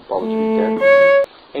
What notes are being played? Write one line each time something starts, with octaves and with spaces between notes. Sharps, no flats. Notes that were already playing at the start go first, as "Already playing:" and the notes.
A3
C#5